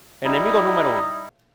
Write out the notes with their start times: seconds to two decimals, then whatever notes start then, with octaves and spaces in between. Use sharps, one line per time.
0.25 G3 D#4 E4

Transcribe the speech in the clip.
enemigo número uno.